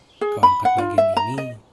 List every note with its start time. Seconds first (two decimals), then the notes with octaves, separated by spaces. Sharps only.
0.21 G#4
0.43 B5
0.65 F#5
0.78 F4
0.98 E5
1.17 A#5
1.38 D#5